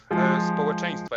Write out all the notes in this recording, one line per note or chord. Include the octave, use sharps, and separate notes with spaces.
F3 G#3